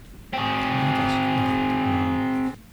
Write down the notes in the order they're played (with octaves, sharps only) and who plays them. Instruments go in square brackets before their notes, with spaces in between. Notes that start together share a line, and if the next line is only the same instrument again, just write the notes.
[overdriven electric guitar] C4 G#4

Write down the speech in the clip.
な確か。なるほど、うん、